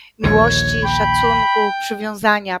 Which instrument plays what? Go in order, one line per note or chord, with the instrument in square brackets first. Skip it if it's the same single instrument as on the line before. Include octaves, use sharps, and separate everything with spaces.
[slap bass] A#1 D#2 D3 [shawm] C#5
[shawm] G5 [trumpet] B5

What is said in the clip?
miłości, szacunku, przywiązania,